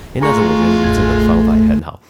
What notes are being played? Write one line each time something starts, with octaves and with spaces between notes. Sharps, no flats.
G#3 A3 F4 G#5 A#5 C#6
A1 E2 G#6